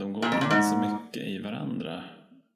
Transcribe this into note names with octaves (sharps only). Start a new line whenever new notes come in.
A#2
F2
A#2
G#2